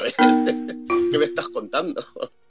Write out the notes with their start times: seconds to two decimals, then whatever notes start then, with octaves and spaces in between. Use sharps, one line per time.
0.19 B3 D#4 A#4
0.90 F4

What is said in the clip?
ver, ¿qué me estás contando?